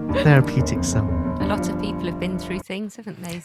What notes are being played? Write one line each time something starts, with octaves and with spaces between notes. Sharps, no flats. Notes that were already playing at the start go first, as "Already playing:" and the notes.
Already playing: D#3 A#3
G2
D#3
G2
G1
F2
G1
G1
G1
G2
F3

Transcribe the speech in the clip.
Therapeutic song. A lot of people have been through things, haven't they?